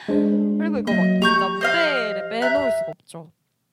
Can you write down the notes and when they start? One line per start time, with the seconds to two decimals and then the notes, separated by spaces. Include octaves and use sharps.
0.09 G#3 D4 C5
0.87 F#3 A#3 D#5
1.22 F3 G4 A#5 C#6 G6
1.61 C5 D#5 F5
2.42 E5 A#5 F#6